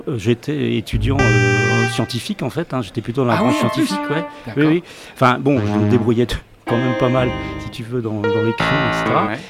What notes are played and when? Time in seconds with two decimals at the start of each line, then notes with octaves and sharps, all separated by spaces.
0.93 G#1
1.19 A#2 G4
3.30 D#5 E5 A5 C6 C#6
3.88 D4
5.55 G#2
6.67 C4 D#4 E4 C5 G5 G#6
7.14 G#1 D2 G3
8.24 A#4
8.60 A1
9.06 A2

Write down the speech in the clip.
j'étais étudiant euh, scientifique en fait. hein. J'étais plutôt dans la Ah branche oui, scientifique, ouais. Oui, oui. Enfin bon, je me débrouillais quand même pas mal, si tu veux, dans, dans l'écrit, etc. Ouais.